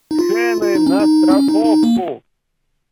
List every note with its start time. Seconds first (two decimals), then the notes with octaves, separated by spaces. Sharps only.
0.11 D#4
0.19 F4
0.63 F4
0.75 D#4
0.86 C#4
1.00 D#4
1.30 C#4
1.48 D#4
1.65 D#4
1.83 A#3